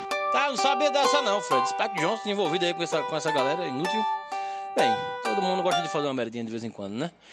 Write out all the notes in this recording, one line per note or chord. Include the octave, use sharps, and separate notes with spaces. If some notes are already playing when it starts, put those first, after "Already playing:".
Already playing: G4
D5 D6
G4
B4 C6
G4 C6
D5 B5
G4
B4 B5
A5
G4 B5
D5 A5
G4
B4 G5
G4 G5
D5 F5